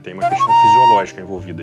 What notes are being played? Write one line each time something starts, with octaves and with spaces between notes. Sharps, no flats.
F5
G5
C#6
A#5